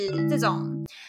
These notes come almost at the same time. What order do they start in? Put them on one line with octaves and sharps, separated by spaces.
D3 E4 G#3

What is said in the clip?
这种